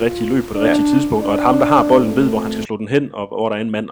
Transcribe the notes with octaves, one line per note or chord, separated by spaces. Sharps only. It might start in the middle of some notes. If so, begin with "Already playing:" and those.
Already playing: F4
D4
D4
A#2 A3 C4